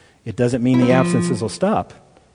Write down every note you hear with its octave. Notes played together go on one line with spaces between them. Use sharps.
E4
C4
F3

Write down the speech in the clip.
It doesn't mean the absences will stop,